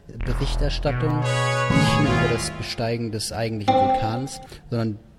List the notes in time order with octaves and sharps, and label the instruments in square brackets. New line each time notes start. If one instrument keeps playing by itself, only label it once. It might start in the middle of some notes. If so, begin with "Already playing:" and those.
[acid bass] E1
B2
[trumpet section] G#4 B4 C#5
[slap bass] A2 D#3 G3 [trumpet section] G#4 C#5
[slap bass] G#1 E2 A#2 [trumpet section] G#3 E4 F4
[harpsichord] C4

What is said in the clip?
Berichterstattung nicht nur über das Besteigen des eigentlichen Vulkans, sondern